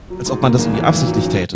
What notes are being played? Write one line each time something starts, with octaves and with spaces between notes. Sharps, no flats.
F#3
G#2
A#3
G#1
E3
G#1
F#3
C#4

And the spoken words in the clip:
als ob man das irgendwie absichtlich täte.